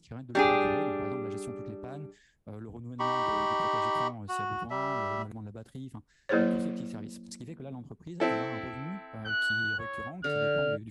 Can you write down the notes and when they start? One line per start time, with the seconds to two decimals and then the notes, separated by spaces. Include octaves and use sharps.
0.35 G3 D4 G#4
3.00 D#4 G4 B5 C#6
4.29 F#4
4.70 G3 E5
6.29 F#3 A#3 E4 G#4 C5 C#5
8.20 C4 E4 A4
9.26 F#6
9.79 C#5
10.24 D3 F6